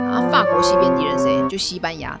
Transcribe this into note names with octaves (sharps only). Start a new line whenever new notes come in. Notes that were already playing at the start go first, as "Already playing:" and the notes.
Already playing: B3 D5
F3
F3 C#5
C3
C3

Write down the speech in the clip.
那法国西边敌人谁？就西班牙。